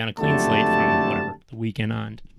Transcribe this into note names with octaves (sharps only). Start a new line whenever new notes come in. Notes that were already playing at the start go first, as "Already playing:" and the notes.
F#1 F2 D3 A3 G4 A5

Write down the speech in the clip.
on a clean slate from whatever the weekend on.